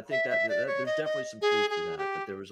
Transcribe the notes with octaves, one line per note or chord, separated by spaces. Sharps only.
E5
E5
D5
C#5
D#5
D#5
G#4
G#4
G4